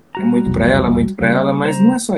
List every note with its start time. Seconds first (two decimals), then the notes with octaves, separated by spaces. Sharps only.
0.15 G3 F#4 A#5
0.46 F1 B1 E2
1.21 C#3 G3 A#3
1.65 C5 A#5